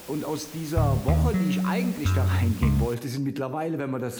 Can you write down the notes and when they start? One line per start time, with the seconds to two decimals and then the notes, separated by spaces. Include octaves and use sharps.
0.76 D1
1.08 D#2
1.34 F#3
2.05 F#2
2.62 C#2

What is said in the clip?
und aus dieser Woche, die ich eigentlich da reingehen wollte, sind mittlerweile, wenn man das